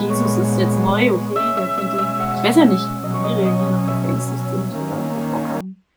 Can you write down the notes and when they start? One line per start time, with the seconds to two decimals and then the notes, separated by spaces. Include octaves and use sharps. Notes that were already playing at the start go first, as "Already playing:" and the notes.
Already playing: A#2 G#3 B3 B4
0.10 C#5
1.35 B2 G#3 C#4 E5
1.57 E5
1.78 E5
1.98 E5
2.20 F#5
2.61 E5
3.03 B2 F#3 C#4 D#5
3.14 C#5
3.24 D#5
3.46 D#5
3.88 E5
4.71 D#3 A#3 C#4